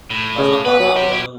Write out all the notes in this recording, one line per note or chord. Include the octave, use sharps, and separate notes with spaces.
A2
C#3
B3 B4
F#3
G4 C5
E4 G4